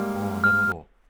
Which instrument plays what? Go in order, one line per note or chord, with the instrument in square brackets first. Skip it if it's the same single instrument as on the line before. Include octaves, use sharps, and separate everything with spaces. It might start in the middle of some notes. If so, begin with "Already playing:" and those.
Already playing: [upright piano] G#2 G3 A#3
[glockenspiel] F6